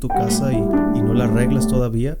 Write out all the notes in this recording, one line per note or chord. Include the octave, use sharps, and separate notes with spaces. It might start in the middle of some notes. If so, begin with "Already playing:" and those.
G5
G3 F#5
A2
G4
A2
E4
G3
E4
G3 D4
A2
G3
A2
A2
A2
A2